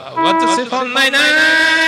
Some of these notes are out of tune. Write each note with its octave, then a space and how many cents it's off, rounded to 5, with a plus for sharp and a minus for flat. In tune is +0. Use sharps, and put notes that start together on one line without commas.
E4 -15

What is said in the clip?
「What's the